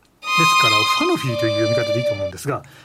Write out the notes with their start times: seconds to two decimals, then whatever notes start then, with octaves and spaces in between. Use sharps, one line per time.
0.25 C6 D#6
1.29 D5